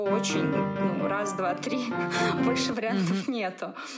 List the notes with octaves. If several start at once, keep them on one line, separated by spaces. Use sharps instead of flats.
G3
D#3
G3
G3
D4
G4
D4
D4
F3
F3
C4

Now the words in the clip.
очень ну, раз, два, три, больше вариантов нету.